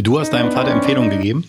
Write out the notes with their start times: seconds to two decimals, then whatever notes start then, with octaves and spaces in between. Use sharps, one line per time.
0.22 D#4
0.33 D4
0.43 B3
0.55 C4
0.65 D4
0.70 C#4
0.85 D4
1.01 D#4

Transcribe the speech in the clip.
Du hast deinem Vater Empfehlungen gegeben?